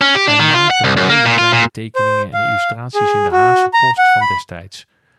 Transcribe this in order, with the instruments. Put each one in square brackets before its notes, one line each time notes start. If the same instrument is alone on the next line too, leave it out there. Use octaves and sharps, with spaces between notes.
[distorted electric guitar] C#4
G4
D4
D#3
F4
F#5
C2
F#2
A#3
A#2
F4
A#2
[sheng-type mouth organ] C5
F5
G#4
F#4
A#5
F#5
B5